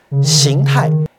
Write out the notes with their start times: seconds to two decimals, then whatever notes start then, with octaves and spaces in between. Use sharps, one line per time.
0.11 C#3
0.24 D#3
0.38 C#3
0.81 D#3